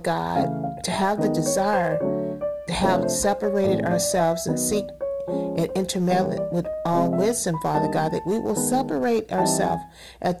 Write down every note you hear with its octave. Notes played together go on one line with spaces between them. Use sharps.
C#3 E3 A3 C#4 F5
F5
E5
D#3 G#3 B3 D#4 D#5
C#5
C5
D5
D3 F#3 A3 C#5
D5
C3 F3 A3 D4 C#5
C#5
C5
C5
C#5
A2 E3 G#3 C4 D5
D5
D5
D#5
E5
D#3 F#3 B3 D#4
D5
C#5
F3 G#3 C#4 C#5
C5
E3 G3 A#3 C#5
D5
D#5
C3 F3 G#3 C4 D#5
E5
B5
D3 G3 A#3 D#4 A5
D#3 G#3 B3
E3 G3 C4 D#4 A5
G#5